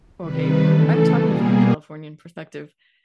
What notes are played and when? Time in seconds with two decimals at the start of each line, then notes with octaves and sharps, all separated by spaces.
0.18 C3 D#3 G3 B4
0.63 C#3 E3 A3 A4
1.09 B2 G3 A#3 G#4